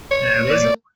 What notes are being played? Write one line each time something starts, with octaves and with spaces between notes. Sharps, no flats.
C#5
D5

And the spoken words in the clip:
É, beleza?